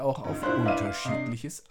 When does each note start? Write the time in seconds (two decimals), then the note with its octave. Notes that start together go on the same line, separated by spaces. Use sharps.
0.24 C#2 D#4
0.43 A#2 D4 E4 C5 F#6
0.65 B4 D5 E5 F5 C6 D#7
1.05 C3 D4 D#5 C7